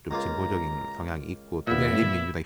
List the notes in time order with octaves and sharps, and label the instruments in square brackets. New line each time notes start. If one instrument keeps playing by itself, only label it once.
[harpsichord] C#2 A#3 F4 [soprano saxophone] A#5
[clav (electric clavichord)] A#2 B3 [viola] E4 [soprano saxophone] E5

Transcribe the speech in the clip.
좀 진보적인 성향이 있고 또 네. 열린민주당